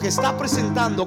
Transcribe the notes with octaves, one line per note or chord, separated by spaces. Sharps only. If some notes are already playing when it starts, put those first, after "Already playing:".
Already playing: G#2 D#3
C5 C6
G#2 D#3